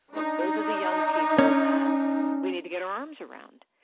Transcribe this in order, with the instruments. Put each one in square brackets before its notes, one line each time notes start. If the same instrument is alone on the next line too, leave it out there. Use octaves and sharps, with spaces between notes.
[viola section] D4 D#4
[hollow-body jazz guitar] C#4